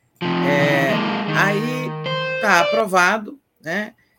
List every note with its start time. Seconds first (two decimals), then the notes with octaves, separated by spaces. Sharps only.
0.22 C3 F3
0.59 D#3 E3
0.89 G#3 A#3
1.28 D#3
2.06 C5
2.60 D5